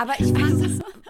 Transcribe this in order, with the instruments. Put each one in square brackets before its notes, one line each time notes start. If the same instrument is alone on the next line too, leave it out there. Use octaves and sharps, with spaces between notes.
[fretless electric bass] G2 B2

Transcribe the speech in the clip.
Aber ich fand Also- es,